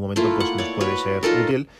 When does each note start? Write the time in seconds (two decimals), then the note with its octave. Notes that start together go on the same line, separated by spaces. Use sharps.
0.16 A3 A#3 E4 F4
0.40 F#5
0.58 C#5 D5
0.81 F#4 B4 C#5
1.23 D#4 F4 A4 A#4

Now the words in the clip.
momento pues nos puede ser útil.